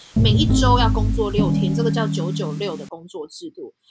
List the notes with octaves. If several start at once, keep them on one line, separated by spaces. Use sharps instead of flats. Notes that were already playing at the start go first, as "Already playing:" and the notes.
D#1 G#2 B2 A3
G1 G#2 C#3 C4
D#3 G3 C#4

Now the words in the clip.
每一周要工作六天，这个叫九九六的工作制度。